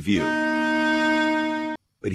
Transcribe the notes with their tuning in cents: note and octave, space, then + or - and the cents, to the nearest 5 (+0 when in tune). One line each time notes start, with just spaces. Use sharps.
A#3 +40 D#4 +0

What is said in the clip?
view. But